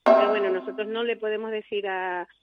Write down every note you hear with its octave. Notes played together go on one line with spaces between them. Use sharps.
C4 E5